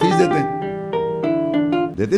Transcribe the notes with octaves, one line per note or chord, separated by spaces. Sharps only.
D3 A4
G4
F4
E2 G4
G3
E2 A#4
D3 E4
E2 D4
F4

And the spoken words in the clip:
فیس دیتے ہیں۔ دیتے